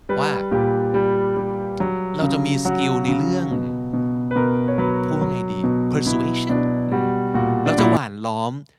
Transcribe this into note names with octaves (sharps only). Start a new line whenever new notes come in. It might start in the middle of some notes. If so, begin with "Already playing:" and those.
G3 B4
A#2 G4
G3
G3
F#3
C#3
F#3 F#4
C#3
B2
B2
B4
B2 A#4
C#5
F#3 B4
F#3
B2
B2 E4
B2 D4
G3 F#4
A#2 F#4
D4
A#2 E4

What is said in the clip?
ว่าเราจะมีสกิลในเรื่องพูดว่าไงดี persuasion เราจะหว่านล้อม